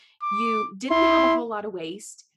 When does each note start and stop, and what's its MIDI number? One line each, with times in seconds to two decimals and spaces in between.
0.23 0.67 86
0.91 1.36 64
0.91 1.36 84